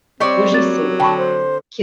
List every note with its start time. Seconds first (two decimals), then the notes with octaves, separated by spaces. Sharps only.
0.20 G3 C4 C#5 D5
0.51 F#3 C4 A6
1.00 D3 G5 A5 B5 C#6
1.18 C5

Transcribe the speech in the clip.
hoje e sempre, que